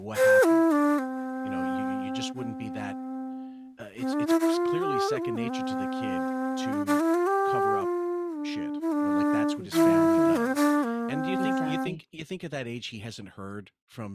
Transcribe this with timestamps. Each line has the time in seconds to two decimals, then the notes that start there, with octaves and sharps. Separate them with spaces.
0.17 C5
0.43 E4
0.71 D4
0.99 C4
2.36 C4
3.98 C4
4.13 D4
4.27 E4
4.40 E4
4.54 F4
4.82 G4
5.08 A4
5.17 E4
5.22 F4
5.36 A#3
5.49 C4
6.73 D4
6.87 D4
7.00 E4
7.14 F4
7.27 G4
7.82 F4
8.36 D4
8.81 E4
8.92 D4
9.73 E4
10.36 A#3
10.46 C4
10.55 D4
10.83 A#3
11.10 C4